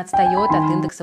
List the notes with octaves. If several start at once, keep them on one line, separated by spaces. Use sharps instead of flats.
G5
G#5
B5
D#3 G#5 C6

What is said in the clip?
отстает от индекса